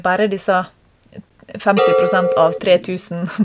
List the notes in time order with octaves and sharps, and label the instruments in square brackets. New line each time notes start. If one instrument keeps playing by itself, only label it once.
[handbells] A4 A#4 C5 F#5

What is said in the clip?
bare disse 50% av 3000